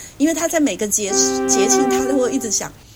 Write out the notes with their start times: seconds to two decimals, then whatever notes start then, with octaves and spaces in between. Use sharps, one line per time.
1.09 C4 G4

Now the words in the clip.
因为他在每个节节庆，他都会一直想。”